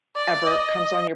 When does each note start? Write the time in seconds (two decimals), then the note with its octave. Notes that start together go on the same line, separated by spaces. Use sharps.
0.16 D5
0.47 D#5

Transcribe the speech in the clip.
ever comes on your